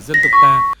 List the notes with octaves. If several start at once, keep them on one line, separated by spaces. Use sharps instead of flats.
A#6
B6
C#6